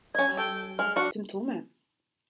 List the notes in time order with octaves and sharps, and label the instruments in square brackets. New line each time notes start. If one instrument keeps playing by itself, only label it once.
[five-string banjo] C#4 D#5 [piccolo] G#6
[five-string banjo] A4 [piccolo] G5
[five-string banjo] G#3 [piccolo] F6
[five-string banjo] D4 F#4 [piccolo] C#7